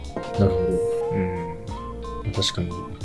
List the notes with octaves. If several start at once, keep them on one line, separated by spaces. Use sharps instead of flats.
A#4 C5 F5 A#5